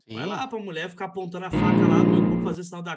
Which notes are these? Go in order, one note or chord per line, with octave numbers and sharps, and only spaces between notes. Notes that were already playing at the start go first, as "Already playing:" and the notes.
A#1 D#3 F3 G#3